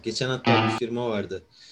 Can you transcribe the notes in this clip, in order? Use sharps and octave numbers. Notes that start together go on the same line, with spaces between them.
A#2
A2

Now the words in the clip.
Geçen hatta bir firma vardı.